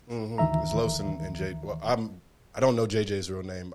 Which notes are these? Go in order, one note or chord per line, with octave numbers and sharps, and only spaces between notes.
D2 D#3 E3 E5 A#5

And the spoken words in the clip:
Mm-hmm. It's Los and, and J. Well, I'm. I don't know JJ's real name.